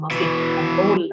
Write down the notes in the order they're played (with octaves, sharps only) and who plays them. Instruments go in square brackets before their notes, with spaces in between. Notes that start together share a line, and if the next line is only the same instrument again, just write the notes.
[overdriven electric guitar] B2 E3